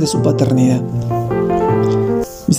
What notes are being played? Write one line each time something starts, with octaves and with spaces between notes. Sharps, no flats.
A4
A#2 G4
F3 A3
A#2
F4
F3 A3 G4
F4
A4
A2 G4
A#3